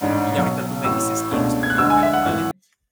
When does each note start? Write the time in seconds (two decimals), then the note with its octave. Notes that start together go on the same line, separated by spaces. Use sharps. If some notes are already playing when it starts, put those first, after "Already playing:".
Already playing: A1 G#2 G#3 D4
0.37 B1 B2 F#3
0.83 A1 A2 E3 E6
1.31 C#2 B2 A3 D4
1.63 G#6
1.70 F#6
1.78 D2 D3 G#3 E6
1.90 G#5
2.03 E5
2.13 F#5
2.25 G#1 E3